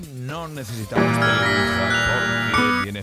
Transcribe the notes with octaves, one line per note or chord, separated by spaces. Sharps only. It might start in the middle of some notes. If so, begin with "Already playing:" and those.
A#2 E3 G3
E6 F6 G#6
A#6 B6
F#6 F7
B3 D6 F#6 C#7